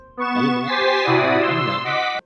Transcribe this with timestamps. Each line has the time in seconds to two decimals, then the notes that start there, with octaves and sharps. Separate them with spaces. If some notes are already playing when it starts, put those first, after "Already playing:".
0.17 B3 C#6 E7
0.66 G4 C5 G#5 A6 B6 C7
1.03 C3 E4 F#4 D5 D#6
1.40 C6 E6
1.84 D#5 F#5 D6 B6